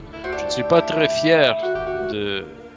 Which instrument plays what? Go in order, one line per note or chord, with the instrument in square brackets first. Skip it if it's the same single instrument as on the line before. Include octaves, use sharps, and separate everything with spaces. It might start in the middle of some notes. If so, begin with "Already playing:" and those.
[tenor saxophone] E4
[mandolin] C4 [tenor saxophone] F#4
[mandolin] D4 [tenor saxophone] G4
[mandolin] E4
[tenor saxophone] F#4
G4
F#4